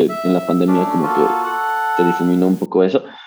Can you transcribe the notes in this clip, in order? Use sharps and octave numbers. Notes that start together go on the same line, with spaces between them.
E5
A3 C#4 D4 D5
A#3 F4 F#4 A4
A4 F#5